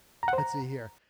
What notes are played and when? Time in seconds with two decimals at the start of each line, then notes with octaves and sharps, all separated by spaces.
0.23 A#5
0.28 F#5
0.33 C5
0.38 A#5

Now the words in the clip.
let's see here.